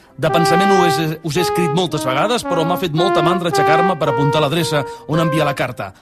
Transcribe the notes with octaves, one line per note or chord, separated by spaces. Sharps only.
G4
G#4
D#4
C#4
F4
G4
A#4
A#4
C5